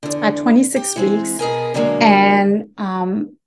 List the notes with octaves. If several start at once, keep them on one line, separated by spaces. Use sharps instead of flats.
E2 D3
G4
E3 G#3 C4
B2 G#4 A#4 G#5
B2 D3 F#3 G#3 A#3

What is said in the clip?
at 26 weeks and um,